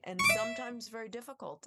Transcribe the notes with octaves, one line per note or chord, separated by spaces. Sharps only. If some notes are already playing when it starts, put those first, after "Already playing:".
C#6
D6
E5